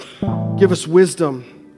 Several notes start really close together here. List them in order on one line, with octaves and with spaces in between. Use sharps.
G3 A2 E3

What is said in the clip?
Give us wisdom.